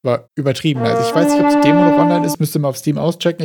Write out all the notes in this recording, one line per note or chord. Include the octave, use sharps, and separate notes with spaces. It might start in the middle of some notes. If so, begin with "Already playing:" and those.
A#3
D4